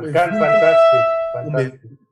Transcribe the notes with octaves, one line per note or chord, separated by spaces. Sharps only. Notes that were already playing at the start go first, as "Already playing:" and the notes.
E5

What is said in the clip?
שחקן פנטסטי, פנטסטי.